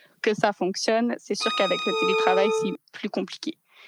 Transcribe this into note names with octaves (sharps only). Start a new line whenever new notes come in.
D#6
A4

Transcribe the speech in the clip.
que ça fonctionne. C'est sûr qu'avec le télétravail, c'est plus compliqué.